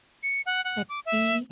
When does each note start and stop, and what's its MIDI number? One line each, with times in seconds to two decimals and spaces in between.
0.23 0.41 97
0.46 0.63 78
0.64 0.82 78
0.89 1.00 86
1.06 1.36 76